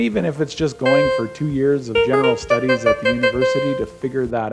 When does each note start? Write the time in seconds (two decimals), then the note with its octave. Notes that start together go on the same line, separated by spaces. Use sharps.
0.86 C5
1.95 A#4
2.13 G#4
2.23 A#4
2.50 D5
2.69 C5
2.86 D5
3.05 C5
3.23 C5
3.41 C5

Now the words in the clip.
even if it's just going for two years of general studies at the university to figure that